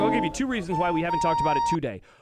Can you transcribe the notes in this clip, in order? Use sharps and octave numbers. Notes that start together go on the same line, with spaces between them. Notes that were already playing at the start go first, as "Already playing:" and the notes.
Already playing: C#3 A3 C4 D#4 A5
A5
A#5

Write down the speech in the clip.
I'll give you two reasons why we haven't talked about it today.